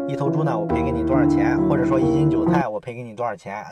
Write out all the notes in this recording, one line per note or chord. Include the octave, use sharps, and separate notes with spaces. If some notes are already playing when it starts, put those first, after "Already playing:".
Already playing: C#4 F4
E3
D#2 E4
D3
F#3 E4
D#2
F3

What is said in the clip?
一头猪呢，我赔给你多少钱？或者说一斤韭菜，我赔给你多少钱？